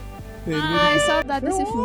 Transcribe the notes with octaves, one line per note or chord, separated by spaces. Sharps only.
D5